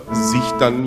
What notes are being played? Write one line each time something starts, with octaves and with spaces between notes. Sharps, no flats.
A3 E4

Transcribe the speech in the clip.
sich dann